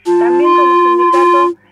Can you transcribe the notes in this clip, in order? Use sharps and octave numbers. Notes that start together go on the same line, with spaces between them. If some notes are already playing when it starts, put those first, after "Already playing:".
F4 A5
C6
C6
F4